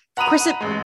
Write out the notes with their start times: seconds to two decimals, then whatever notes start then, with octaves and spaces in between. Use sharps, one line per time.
0.17 F#5 A#5 B5 D#6 D#7 F7
0.61 A1 G#3